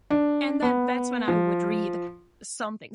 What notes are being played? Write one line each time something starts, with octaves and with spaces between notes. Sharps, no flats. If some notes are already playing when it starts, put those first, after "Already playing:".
D4
B3
F3